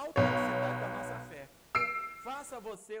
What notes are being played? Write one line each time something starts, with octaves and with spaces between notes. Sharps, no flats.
B1 C#5
E6 C7 D7